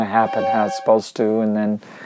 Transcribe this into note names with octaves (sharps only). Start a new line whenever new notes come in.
C#5 G5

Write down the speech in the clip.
of happen how it's supposed to and then